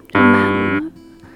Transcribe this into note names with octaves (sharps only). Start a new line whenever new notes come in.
G2